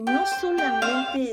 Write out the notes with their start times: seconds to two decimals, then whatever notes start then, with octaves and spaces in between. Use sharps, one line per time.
0.07 G4 G5
0.32 C5
0.57 G4 G5
0.82 C5 F5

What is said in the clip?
no solamente